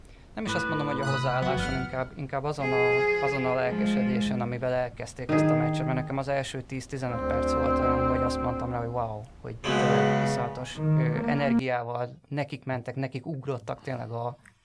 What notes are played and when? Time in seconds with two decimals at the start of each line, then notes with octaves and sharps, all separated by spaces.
0.47 A2 B4
1.03 C3 B5 D#6 F#6
1.42 F3 B3 F#4 F#5
1.56 G1 F#5 F6
2.58 F3 G#4
3.66 F3 G#3
5.29 D#3 G#4
7.10 D2 C4
9.64 C#3 F3 F#3 G#3 B3
10.76 D#3
11.08 A#3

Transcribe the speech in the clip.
nem is azt mondom, hogy a hozzáálláson, inkább, inkább azon, a, azon a lelkesedésen, amivel elkezdték ezt a meccset, mert nekem az első 10-15 perc volt olyan, hogy azt mondtam rá, hogy wow, hogy tényleg iszonyatos ö, energiával nekik mentek, nekik ugrottak tényleg a,